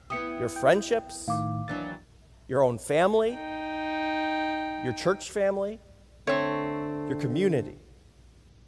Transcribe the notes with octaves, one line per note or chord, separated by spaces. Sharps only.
B3 E4 G4 D#6 C#7
G5
A2 D#3 F5 D6
D#2 E3 F#3 D4 A6
D#4 G5
D3 A3 C4 C#5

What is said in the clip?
your friendships, your own family, your church family, your community.